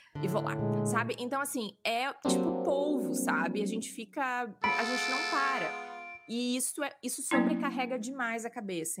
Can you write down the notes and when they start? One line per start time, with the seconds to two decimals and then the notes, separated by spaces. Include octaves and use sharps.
0.15 A2 D3
0.59 A#2 G#3
2.25 F#3 G3 A#3 C4 D4
4.64 G#3 B3 F4 A4 B5 D7
7.31 F#3 A#3 B3 C#4 E4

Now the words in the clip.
e vou lá sabe? Então, assim, é tipo polvo, sabe? A gente fica. A gente não para. E isso, é, isso sobrecarrega demais a cabeça.